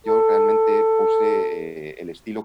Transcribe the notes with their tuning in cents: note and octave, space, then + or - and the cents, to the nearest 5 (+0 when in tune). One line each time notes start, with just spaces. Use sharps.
A4 +10